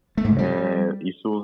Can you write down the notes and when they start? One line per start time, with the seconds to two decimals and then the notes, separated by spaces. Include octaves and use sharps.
0.18 A3
0.24 G#2
0.31 C#3
0.38 G3